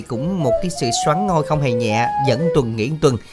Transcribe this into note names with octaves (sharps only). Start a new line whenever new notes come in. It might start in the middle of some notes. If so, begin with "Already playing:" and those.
C5
E5
D5
F5
F#5
C5
B4
G#5
D5
B4